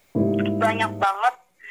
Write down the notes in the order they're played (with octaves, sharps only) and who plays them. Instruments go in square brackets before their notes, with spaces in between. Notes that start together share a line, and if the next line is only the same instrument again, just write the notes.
[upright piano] G#2 G3 A#3 E4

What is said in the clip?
banyak banget